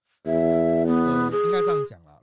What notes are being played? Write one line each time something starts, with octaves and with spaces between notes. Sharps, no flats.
E2 E5
B3
G#4